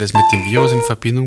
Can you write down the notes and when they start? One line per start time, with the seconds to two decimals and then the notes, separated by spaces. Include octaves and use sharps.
0.15 A5
0.33 D7
0.57 A#4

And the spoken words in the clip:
das mit dem Virus in Verbindung